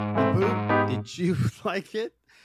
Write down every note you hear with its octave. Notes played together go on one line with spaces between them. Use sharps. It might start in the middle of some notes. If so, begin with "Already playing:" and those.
Already playing: G#2
E3 A3 C4
G#2 F#3
B3 D#4 G4